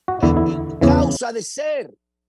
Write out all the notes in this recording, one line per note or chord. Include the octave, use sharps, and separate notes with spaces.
F#4
E2 D3 E4
E4
E2 C#3 E3